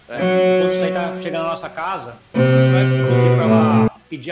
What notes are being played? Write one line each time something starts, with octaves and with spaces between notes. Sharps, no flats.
F#3
C3
B2
A2